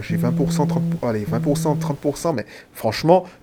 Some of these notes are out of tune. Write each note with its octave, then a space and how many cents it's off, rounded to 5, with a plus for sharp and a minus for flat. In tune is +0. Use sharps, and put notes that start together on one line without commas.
E3 +30
E3 -35